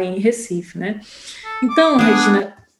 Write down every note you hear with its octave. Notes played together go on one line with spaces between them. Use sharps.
A4
D6
B3 D4 G#4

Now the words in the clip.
em Recife, né? Então, Regina,